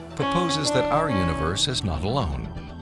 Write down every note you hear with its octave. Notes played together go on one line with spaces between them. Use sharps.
C#4
D4
C#4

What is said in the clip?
proposes that our universe is not alone.